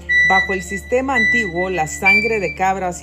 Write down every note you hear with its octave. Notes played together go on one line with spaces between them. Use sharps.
B6
B6
D7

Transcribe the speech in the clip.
bajo el sistema antiguo, la sangre de cabras